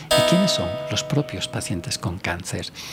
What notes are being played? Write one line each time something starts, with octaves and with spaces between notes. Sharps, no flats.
B3 D#4 E4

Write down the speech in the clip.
¿Y quiénes son? Los propios pacientes con cáncer.